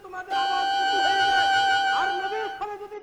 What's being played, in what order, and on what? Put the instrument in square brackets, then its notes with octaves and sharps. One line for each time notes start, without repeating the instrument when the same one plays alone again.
[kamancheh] G5 F#6